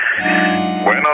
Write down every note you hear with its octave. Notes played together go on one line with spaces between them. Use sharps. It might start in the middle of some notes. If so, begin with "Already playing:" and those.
F#3 G#3 D4 D#4 F4 F#5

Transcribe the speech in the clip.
Bueno,